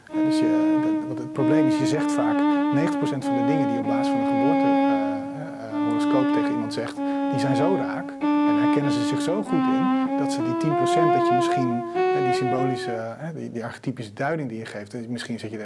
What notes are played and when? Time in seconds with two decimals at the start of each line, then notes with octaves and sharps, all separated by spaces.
0.11 D#4
1.36 D#4
1.98 D4
3.22 C#4
3.85 C#4
5.72 D4
6.97 C#4
8.22 D4
8.84 D4
9.46 C4
10.09 C#4
10.40 E4
10.71 F4
11.96 F#4
12.58 F#4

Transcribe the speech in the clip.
dus je, wat het probleem is, je zegt vaak 90% van de dingen die op basis van een geboortehoroscoop tegen iemand zegt, die zijn zo raak en herkennen ze zich zo goed in dat ze die 10% dat je misschien, hè, die symbolische, hè, die, die, archetypische duiding die je geeft, misschien zit je er